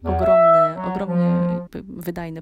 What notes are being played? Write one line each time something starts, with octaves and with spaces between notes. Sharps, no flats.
E2
E5
F#3
F3